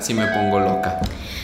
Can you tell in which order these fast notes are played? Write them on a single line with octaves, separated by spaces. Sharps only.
E5 G#6 G6 F#5